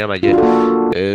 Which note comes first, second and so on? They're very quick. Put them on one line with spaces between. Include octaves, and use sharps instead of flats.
F4 D4 F#4 A4 A#3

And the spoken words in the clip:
هم اگه